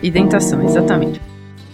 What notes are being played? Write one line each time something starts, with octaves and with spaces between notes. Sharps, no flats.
D#3 F#3 A#3 E4
D#3 F#3 A#3 E4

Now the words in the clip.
Indentação, exatamente.